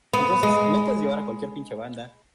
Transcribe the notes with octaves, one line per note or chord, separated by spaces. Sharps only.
B3
G#3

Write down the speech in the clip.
Entonces, no puedes llevar a cualquier pinche banda